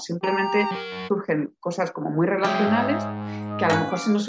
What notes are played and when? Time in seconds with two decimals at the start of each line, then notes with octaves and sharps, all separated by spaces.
0.24 G4 A#5
0.71 F#3 A#4
2.44 F#3 G#3 G4 C#5 D#5 E5
2.67 G#2
3.49 D#5
3.70 G2 A#3 C#4 B4
3.90 F5 D6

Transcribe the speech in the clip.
simplemente surgen cosas como muy relacionales que a lo mejor si nos